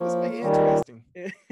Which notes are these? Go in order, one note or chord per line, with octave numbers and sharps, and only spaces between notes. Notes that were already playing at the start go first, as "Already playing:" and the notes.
Already playing: F3 A#3 F4 A#4 C#5
A#2 D#3 G3 G#3 C#4 G4